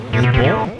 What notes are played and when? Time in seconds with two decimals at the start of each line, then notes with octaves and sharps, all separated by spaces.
0.13 A2
0.23 B2
0.34 C3
0.44 A2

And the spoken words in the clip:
é bom.